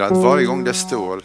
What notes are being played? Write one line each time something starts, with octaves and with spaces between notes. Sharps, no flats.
F#3